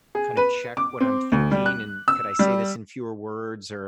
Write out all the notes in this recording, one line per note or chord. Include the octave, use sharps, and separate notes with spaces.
G#4
B4
D6
C4
D2
G3
F#6
E6
G3